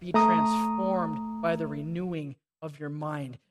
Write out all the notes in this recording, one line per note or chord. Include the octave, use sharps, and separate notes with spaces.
A3 A#5 D#6